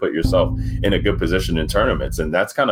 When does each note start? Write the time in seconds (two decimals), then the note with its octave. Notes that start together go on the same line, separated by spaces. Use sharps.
0.24 E1 A1 A2 C4